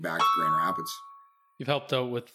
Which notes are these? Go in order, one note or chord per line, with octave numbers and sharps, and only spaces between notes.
C#6 E6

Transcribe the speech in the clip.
back to Grand Rapids. You've helped out with